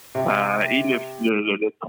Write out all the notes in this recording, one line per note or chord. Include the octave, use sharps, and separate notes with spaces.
C3